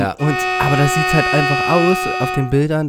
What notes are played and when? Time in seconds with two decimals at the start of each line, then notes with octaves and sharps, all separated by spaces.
0.24 F#4 D#6